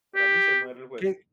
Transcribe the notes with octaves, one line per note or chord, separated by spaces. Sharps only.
G4